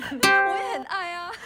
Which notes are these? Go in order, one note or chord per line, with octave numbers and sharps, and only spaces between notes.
G4 C5